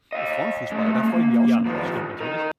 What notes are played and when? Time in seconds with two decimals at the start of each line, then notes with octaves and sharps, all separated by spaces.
0.12 D#5 F5
0.72 G#3 A3
1.07 A#3
1.66 D#3 F3
2.20 A#4 D#5